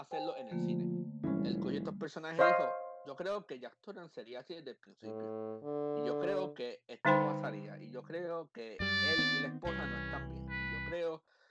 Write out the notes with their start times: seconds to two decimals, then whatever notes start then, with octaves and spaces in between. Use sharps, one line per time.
0.11 C5 G5 G#5
0.52 D3 F3 A3 A#3
1.24 F1 E3 G3 G#3 C#4
2.39 C5 C#5 D#5 F5 C6
5.04 A2
5.63 D3
7.05 D3 G3 D#4 C5 G5 B5
8.80 F#2 G3 D5
9.18 D#3 B3 C4
9.65 C2 E3 G3 C#4
10.50 B4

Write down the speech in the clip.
hacerlo en el cine. Él cogió estos personajes y dijo, yo creo que Jack Torrance sería así desde el principio. Y yo creo que esto pasaría. Y yo creo que él y la esposa no están bien. Y yo creo